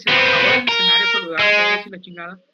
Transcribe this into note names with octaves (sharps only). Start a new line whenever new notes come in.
B3 C4
A#4
G#3